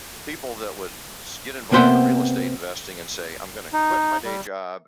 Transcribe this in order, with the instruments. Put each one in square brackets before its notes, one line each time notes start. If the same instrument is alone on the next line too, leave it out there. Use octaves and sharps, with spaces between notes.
[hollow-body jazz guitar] C3 A#3 B3 C5 E5 F#5
[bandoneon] D#4
G3